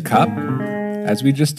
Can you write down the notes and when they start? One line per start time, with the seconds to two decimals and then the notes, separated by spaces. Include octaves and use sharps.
0.14 A#3
0.26 G#2
0.37 D3
0.48 C3
0.60 G#3